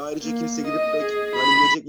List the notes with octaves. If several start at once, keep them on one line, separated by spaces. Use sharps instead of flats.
A#3
D#5
G#4
B5